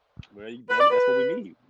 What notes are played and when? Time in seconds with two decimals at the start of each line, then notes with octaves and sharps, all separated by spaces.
0.70 B4
0.80 D5
0.90 B4